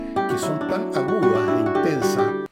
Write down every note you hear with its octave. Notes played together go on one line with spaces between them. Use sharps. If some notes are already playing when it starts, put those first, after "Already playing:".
Already playing: A3 B3 C#4 E4
G3 G4
F#4
F#3 E4
D4
F#3
G3 F#4
F#4
G3 F#4
D4
G2 E4
F#4
D3 G4
G3 F#4
G4
G3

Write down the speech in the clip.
que son tan agudas e intensas